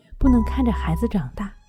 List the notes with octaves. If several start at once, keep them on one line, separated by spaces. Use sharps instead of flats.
C2 B5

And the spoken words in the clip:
不能看着孩子长大，